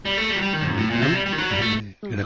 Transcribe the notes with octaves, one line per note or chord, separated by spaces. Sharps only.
G3
A3
G3
F#3
G3
D#3
G2
F#2
A2
A#2
C3
G3
G3
D#3
F#3
G3
A3